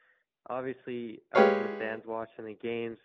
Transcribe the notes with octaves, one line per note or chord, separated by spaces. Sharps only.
G#3 G4 B4 C#5 F5